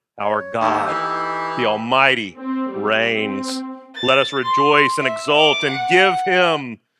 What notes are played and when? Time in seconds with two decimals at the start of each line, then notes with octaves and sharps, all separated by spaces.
0.21 C#5
0.60 D#2 D#4 G4 A4
0.88 E3
2.36 C4
2.71 G3
3.14 C4
3.94 A6
4.43 C6
5.00 E5
5.35 D6
5.67 F#5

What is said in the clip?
our God, the Almighty, reigns. Let us rejoice and exult and give him